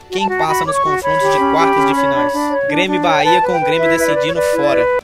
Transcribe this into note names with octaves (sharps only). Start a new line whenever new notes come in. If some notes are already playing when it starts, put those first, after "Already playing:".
F#4
A5
F#4
A5
F#4 B5
C#5 D6
C#6
F#4
C#5 B5
G4
C#4
G4
C#4
C#5
D4
D4
C#5
D4
D4
C#5
G5
B4 A5
B4
G5
B4
E4 E5
B4 E5
D5
B4
C#5
B4 D5
E4
D5
B4